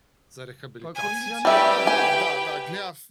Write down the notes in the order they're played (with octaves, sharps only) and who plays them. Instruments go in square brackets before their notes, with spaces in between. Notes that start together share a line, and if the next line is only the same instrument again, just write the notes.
[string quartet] G#5
[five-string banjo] G3 E5 [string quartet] G4 B4 G5
[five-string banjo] G#5